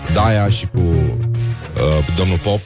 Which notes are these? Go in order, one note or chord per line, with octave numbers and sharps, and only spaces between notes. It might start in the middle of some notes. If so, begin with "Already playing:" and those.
F2
A#2
B2
B2
A#2